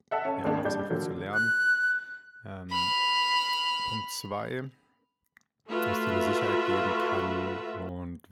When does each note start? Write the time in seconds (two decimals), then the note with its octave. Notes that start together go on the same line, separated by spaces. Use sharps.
0.11 A4 E5 F#5
0.25 C#4 A4
0.44 G#1 D#2 A#3 D4 G#4
0.65 G3 D4 D5 G6
0.90 A#2 D3 F#3 A#3
1.34 F#6
2.70 B5 F6
5.69 A3 F4 F#4 B4 E5